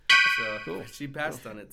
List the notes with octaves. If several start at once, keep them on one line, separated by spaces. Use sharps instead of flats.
C#6 F#6 G6 B6 D7 D#7